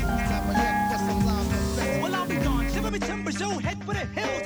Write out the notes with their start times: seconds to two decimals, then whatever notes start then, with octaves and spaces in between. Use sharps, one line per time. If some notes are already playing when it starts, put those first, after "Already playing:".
Already playing: C3 G3 F5
0.08 A#2 G5
0.54 A#2 G#5
0.99 G3
1.44 C3
1.89 C#3
2.35 C#3